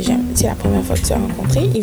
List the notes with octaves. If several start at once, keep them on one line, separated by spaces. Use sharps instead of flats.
B3
D#2
G2
F3
F2
C4
F2
C#2
A#3
F3
C3
B2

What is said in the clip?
jamais, c'est la première fois que tu as rencontré, il